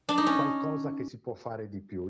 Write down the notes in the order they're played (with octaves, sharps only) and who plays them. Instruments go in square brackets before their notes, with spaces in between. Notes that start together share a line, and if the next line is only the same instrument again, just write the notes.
[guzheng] D4
D#4
C#4